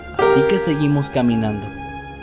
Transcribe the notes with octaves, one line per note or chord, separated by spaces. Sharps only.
G4 A#4